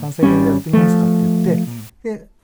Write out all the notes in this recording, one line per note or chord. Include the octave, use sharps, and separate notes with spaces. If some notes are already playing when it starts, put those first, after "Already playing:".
G#1 G3 C#4
F3 A3